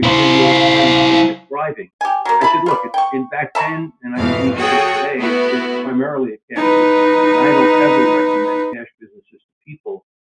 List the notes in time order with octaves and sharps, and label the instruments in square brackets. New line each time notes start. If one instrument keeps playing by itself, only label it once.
[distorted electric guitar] E4 C5 [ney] F5
[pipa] G4 G#5
F#3 A#3
E4 A5 B5
F4 B4 D5
G5 C#6
E5 A5 B5 C#6
[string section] F2 G#2 B2 E3 A3 F5
F#4 G#4 A4 C#5 F#5 G5
A3 B3 E4 F#4
[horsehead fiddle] D#4 B4